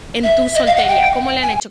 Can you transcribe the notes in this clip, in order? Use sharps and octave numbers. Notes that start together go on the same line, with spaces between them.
E5
D#5
F5
F#5
G5
G#5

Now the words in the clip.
en tu soltería. ¿Cómo le han hecho?